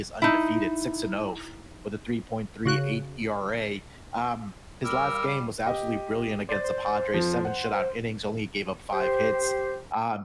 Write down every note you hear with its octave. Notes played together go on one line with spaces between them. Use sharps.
D#4 E4
C#3 F#4 F#6
G3 A#4 E6
G4 D#5
C5 D5 A6
C5
F2 F3
F#5
G4 C5